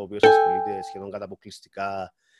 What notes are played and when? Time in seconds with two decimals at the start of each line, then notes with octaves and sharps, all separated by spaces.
0.23 A4 G5 G#5